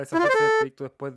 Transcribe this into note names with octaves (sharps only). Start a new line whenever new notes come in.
E4
F4
D5
C5
A4